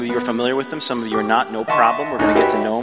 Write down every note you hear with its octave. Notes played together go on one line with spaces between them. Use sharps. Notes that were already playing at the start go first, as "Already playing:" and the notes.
B3
G4 D6
D#5 E5 F#5 A5 C6 C#6
C#2 C#3 D#4 F#6
F#4 G4 B4 C#5 E5